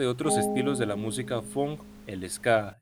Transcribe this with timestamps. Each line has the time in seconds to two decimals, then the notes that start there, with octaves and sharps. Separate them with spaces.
0.24 G#3 C4 G#4 D#5 G5